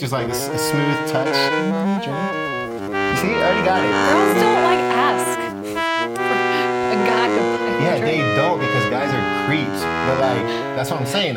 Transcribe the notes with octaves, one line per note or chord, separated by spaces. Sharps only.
A#2
B2
C#3
D#3 A#4
D#3
C#3 B4
D#3
E3
G3
A#3
G3 C#5
D#3
C#3
B2
A#2
G2
G#2
G2 G4
E2
A#4
G2 A#4
G#2
G2
G#2 G#4
A#2
B2
E4
B2
A#2
G2
G#2
E4
A#2
B2 G4
A#4
G#2
A#2 B4
A#2
G#2 D#5
C#5
G2 G#4
E2 G#4
G2 E4
A#2
C#3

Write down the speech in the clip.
Just like a smooth touch. You buy me a drink? You see, I already got it. Girls don't like ask for a guy to buy Yeah, a they don't because guys are creeps. But like, that's what I'm saying.